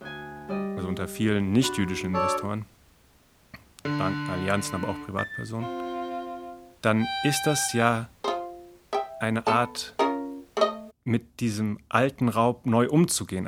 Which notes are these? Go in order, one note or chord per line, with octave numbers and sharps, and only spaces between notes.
D2 G#5
G3 D5 D#5
D4 F#4 B5
A4 C#5 D5
D3
A6
C4 F4
G5
F4 C5
E5 G5
B3 A4 A5
C#4 F4 A#4
A3 D#5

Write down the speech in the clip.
also unter vielen nicht-jüdischen Investoren, Banken, Allianzen, aber auch Privatpersonen, dann ist das ja eine Art, mit diesem alten Raub neu umzugehen.